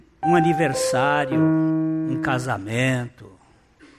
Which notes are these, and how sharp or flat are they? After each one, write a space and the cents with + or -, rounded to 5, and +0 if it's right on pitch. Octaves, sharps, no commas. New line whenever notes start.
G5 -10
C5 -10
D#3 +40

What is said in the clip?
um aniversário, um casamento,